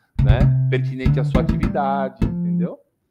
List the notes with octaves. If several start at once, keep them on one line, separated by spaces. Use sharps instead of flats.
C3
B2
C3
D3
E3
E3
G3
F3